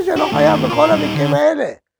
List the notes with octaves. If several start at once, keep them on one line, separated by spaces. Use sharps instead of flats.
F#4 G4
D#3 A3
F4 A#4
G3 D#4
D3